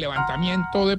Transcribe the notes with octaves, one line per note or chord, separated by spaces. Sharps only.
F#5 A#5 C6 F6